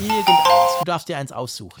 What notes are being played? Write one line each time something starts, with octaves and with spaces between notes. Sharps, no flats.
A5
G5 A#5
C5 F5 A5 C6